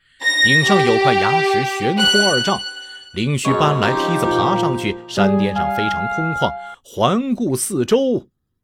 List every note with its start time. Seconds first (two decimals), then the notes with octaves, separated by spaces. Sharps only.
0.22 A#6
0.68 G4
1.99 F#6
3.45 F#2 B2 G#3 C#5 C#6
3.82 F3 C4 C#4 D#4 G4 C5
4.23 A#2 F4 A#4
5.17 G3 G#4
5.56 F5 G#5